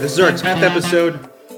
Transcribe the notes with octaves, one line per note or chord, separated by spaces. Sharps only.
F3
F#3
E3
F3
F3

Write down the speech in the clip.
This is our 10th episode.